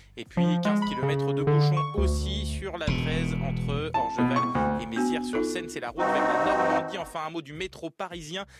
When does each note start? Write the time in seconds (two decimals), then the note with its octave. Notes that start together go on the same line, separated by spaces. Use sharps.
0.37 F3
0.65 G#3
0.82 B5
1.03 C#3
1.47 D3
1.77 C#6
1.98 D2
2.87 E1 B2
3.94 A5
4.18 B2
4.36 C#6
4.55 D2
4.96 B3 D4 F#4 G#5
5.33 D#4 F4 A4
5.98 G2 C4 D#4 F#4